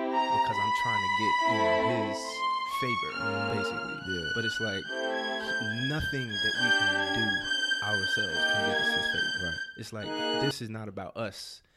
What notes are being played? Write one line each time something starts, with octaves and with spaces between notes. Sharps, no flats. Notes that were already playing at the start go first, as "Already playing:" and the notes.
Already playing: C4 E4 G4
A#5
B5
A3 C4 E4
C6
C#6
A#3 C#4 F4 G#4 F6
F#6
A3 C4 E4 G4 G6
G#6
G6
G#6
G6
G#6
D4 G4 G6
G#6
G6
G6
A#3 D#4 G4 G6
G#6
G6
A#3 D#4 G#4 F#6